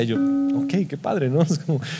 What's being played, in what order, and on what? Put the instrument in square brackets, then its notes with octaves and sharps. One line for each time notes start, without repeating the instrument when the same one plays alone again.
[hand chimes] C#4